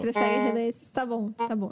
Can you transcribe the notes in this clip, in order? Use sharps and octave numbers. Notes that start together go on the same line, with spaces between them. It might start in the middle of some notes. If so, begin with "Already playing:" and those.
G#3
A#3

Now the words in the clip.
prefere reler? Tá bom, tá bom.